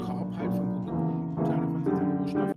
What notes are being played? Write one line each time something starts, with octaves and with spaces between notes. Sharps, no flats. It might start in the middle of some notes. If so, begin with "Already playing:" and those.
Already playing: B1 A#2 A#3 D4 F#4
B1 A#2 A#3 D4 F#4
E2 C#3 E3 A#3
E2 C#3 E3 A#3
F#2 D3 G3
D3 G3